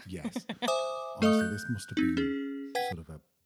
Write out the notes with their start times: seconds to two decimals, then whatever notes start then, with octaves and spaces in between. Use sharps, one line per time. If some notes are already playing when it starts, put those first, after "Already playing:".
0.68 C5 E5 G#5 D6 D#6
1.22 A3 A4 D#5 F5 D#6
1.39 F#6 G6
1.97 C4 D#4
2.17 C#4 G#4
2.75 B4 F#5 G5 G#6 B6